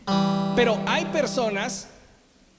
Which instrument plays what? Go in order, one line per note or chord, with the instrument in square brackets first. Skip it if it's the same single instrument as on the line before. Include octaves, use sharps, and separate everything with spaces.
[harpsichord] E3 G3